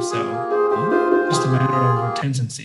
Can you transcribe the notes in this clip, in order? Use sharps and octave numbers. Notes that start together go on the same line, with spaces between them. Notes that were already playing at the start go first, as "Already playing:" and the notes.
Already playing: F4 G4
G#4
A#3
G#4 C5
G4 C5
F4 C5
F4 C5
G4 G#4
F4
G#4
A#3